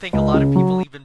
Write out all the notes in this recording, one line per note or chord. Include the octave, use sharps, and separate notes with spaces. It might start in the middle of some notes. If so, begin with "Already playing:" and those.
C#2
C#3
F#3